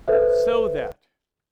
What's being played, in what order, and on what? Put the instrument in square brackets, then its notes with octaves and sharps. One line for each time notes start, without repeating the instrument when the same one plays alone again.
[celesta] A4 B4 C5 E5